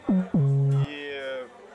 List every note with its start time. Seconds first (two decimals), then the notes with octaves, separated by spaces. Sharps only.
0.09 F#3
0.34 D#3
0.40 C#3